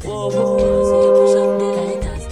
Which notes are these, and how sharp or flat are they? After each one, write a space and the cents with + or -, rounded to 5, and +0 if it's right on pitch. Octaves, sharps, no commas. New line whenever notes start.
G3 +40 C5 -15